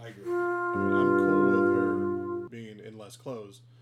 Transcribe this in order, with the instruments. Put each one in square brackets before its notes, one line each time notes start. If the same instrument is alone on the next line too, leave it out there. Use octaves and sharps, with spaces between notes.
[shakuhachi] F4
[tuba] G2